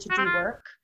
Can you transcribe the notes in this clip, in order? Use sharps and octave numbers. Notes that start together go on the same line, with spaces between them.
F#4
C4
F4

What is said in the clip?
to do work